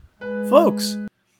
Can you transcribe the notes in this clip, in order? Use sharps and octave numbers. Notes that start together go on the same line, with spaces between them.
G#3 B4